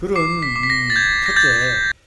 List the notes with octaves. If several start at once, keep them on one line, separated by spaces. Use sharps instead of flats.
D6 C7
B6
D6
B6
A#6
A6
G6 G#6
A#6
G6 A6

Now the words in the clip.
글은 음, 첫째